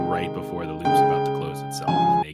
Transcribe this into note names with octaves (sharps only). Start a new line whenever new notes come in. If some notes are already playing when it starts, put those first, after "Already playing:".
Already playing: C3 D#3 G#3 G5
C#3 G#3 G5
C#3 F3 G#3 G#5